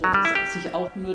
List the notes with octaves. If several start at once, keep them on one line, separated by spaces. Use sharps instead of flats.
F#3
G3
E4
G4